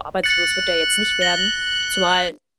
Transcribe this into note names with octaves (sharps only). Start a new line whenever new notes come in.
F#6 A6 C#7
A#6 F#7 G7